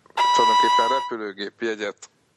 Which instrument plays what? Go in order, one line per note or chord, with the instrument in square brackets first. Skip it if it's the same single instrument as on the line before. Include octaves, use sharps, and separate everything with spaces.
[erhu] B5